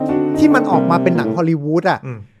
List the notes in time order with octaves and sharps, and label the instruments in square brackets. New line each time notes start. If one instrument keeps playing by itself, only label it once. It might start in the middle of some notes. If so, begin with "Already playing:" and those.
Already playing: [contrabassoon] D3 [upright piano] C4 D#4
[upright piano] D4 F#4
D#4
D4
A3 C4
[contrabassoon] C3 [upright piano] G3 A#3
[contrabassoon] A#2
A2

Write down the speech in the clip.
ที่มันออกมาเป็นหนังฮอลลีวูดอะอืม